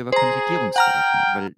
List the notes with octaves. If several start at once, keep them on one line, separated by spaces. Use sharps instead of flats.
G#4 C5 A#5
F#5 G5 A#5 F6